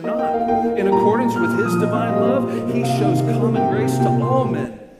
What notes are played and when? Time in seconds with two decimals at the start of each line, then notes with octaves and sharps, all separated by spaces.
0.04 A#3 D#5
0.19 A#3 G5
0.33 A#3 F5
0.48 A#3 G5
0.62 A#3
0.77 G3
0.92 A#2 A#5
1.06 A#2
1.21 A#2
1.36 A#2 F6
1.51 A#2 F6
1.65 F3 D#6
1.80 A#2 D#5
1.94 C4 F5
2.09 G3 D#5
2.24 A#2 C5
2.39 A#2
2.53 A#3
2.68 C3
2.82 C3 F5
2.97 D#3 F5
3.12 C3
3.27 A#3
3.41 A#3
3.56 C3 G5
3.71 C3
3.85 C3
4.00 A#2 G5
4.14 A#3
4.22 C6
4.29 A#2
4.43 C3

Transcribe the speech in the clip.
not. In accordance with His divine love, He shows common grace to all men.